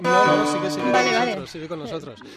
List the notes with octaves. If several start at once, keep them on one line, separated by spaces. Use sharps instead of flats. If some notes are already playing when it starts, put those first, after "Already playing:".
B3
D3
A#2
F#4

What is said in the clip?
No, no, sigue, sigue Vale, con vale. nosotros, sigue con nosotros.